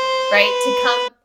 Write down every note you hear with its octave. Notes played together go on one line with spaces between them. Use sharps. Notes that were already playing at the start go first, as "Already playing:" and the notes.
Already playing: C5
B4